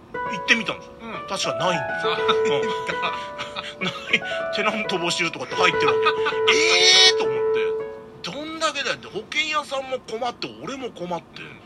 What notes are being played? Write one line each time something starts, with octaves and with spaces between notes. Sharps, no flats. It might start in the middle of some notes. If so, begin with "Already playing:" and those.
B4
C#5
D5
E5
F#5
A5
G#5
F#5
A4
B4
B4
B4
B4
D5
C#5
C#5
F#5
E5
D5
C#5
B4
B4
A4
B4
B4
A4
B4
A4
B4
C#5
A4
B4
C#5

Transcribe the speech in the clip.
行ってみたんですよ。うん。確かないんですよ。ないん。だ。ない。テナント募集とかって入ってるわけええと思って。どんだけだよって。保険屋さんも困って俺も困って。